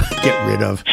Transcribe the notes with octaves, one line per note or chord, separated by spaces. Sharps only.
D#5
G#5
C5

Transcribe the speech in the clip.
get rid of.